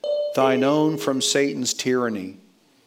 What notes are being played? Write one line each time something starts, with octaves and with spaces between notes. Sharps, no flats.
D5
G#4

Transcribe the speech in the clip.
thine own from Satan's tyranny.